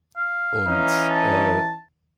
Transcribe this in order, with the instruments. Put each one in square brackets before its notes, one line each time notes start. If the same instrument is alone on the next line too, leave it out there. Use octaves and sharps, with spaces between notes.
[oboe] F5
[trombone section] E3 C#4 D#4
[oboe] A5